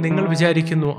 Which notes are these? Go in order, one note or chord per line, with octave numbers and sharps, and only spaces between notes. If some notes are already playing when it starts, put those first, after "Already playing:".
Already playing: G#3 C4 E4
D#3
E3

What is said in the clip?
നിങ്ങൾ വിചാരിക്കുന്നു